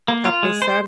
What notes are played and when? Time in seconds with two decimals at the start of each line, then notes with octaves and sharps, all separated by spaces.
0.08 A#3
0.25 F4
0.43 G#3
0.62 C5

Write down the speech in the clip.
a pesar